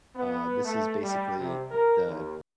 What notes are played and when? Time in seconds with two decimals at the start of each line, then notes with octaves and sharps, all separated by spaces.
0.16 B3
0.64 A3
1.03 G3
1.39 C3
1.71 A#4
2.07 D#2